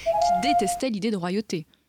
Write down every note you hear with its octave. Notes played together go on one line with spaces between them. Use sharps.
E5
G#5
F5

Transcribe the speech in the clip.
qui détestait l'idée de royauté.